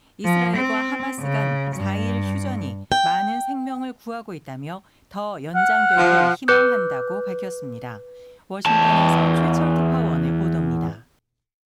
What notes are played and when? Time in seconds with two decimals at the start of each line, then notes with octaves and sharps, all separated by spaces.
0.24 F3
0.57 C4
1.20 C#3
1.76 G2
2.92 G5
5.54 F#5 F6 F#6
5.97 F3
6.48 B4 D6 F#6 G6
8.66 E2 A5